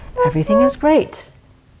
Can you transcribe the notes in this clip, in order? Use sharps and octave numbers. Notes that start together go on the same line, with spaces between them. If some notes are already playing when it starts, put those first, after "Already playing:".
B4
C#5